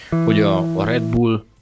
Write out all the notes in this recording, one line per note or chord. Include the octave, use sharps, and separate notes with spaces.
E3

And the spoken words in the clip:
hogy a, a Red Bull